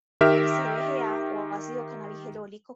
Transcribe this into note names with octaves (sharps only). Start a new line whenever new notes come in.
D#3 G4 A#4 E5 F6